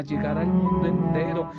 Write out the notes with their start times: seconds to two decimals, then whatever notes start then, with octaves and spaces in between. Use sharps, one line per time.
0.10 E2 C#3 G#3
0.41 F#3
0.71 D2 C#3
1.01 E3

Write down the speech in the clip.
llegar al mundo entero,